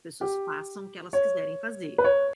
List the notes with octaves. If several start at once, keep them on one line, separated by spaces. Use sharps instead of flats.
G4
C#5
B4
C#5